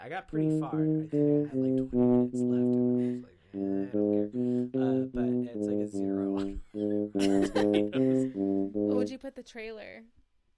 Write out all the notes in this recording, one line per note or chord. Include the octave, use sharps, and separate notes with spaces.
D#3
D#3
D3
C3
B2
B2
G2
G#2
B2
C3
B2
G#2
G2
G#2
G2
G#2
C3
G2
G#2